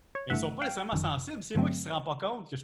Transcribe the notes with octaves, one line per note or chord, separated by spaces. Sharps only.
C#5
G1 G2 E3 A3 E5 F#5
F5 G5
G1 F#2 D#3
G2 D3 F#3 A3 C4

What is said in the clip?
Mais ils sont pas nécessairement sensibles, c'est moi qui se rend pas compte que je